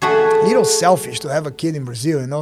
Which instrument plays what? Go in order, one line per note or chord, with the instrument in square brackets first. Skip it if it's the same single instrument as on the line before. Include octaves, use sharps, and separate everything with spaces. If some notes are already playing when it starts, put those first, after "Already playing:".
[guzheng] A3 F#4 G#4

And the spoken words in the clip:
little selfish to have a kid in Brazil, you know.